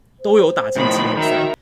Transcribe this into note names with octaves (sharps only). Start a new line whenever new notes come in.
C5
A2 D#3 F3 B5
D#3 F#4 A#4 E5 A#5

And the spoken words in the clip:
都有打进季后赛。